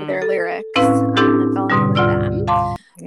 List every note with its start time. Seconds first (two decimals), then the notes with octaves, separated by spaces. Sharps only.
0.22 A4
0.76 A2 C4 C#4 E4 B4 F5
1.16 C4 D4 E4 G4 A4
1.70 G#2 B2 D3 G3
1.95 D2 G#2 F4 D5 E6
2.48 F5 A5 C6 D6